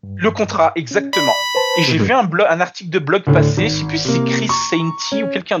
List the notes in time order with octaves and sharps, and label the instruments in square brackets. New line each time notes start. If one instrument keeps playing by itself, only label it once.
[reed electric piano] G2
C#4
[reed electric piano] D5 [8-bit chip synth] B5
[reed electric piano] B4 C5 A5
[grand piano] D2 A2 D3
G#1
C3 A#3
A#5 C#6
C#4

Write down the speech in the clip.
contrat exactement. Et j'ai Mhm. vu un, article de blog passé, je sais plus si c'est Chris Sainty ou quelqu'un